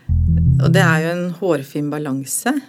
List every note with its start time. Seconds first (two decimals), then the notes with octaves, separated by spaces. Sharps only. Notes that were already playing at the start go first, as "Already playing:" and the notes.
0.09 E1
0.28 E3
0.46 C3
0.65 E3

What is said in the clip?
og det er jo en hårfin balanse.